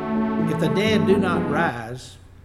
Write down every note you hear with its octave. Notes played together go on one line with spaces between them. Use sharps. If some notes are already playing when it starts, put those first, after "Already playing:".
Already playing: D#3 A3 C#4 F#4
C#4
E3
G3
G2
B3
F3 G#3